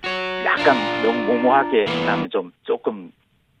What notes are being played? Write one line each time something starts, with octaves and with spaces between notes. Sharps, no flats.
F#4 C#5
D4 F4 A#4
E3 A#3 B3